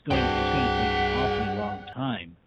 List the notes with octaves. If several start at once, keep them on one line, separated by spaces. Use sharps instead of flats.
C2 G2 C4 F#4 G#4 F#5 G5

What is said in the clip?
going to, it's going to take an awfully long time